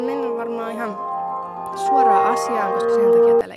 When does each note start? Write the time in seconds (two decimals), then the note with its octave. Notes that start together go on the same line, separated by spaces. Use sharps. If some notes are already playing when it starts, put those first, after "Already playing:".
Already playing: F3 G#4 A#4 F5
0.08 C#3
0.24 G#3
0.37 G#3
0.52 G#3
0.68 G#3
0.82 G#3 F4
0.98 C4
1.12 F3
1.27 C4
1.42 F3
1.56 C3
1.72 C3 G4
1.86 C3 A#4
2.01 C4 C#5
2.12 F3 D#5 F5
2.30 C3 D#5
2.45 G#3 C#5
2.60 A#2 C5
2.76 A#2
2.90 A#3
3.05 A#2
3.19 G3